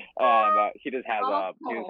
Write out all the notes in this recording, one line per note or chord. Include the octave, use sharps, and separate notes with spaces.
C#5
D#5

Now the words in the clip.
Um, uh, he just has a he just Oh.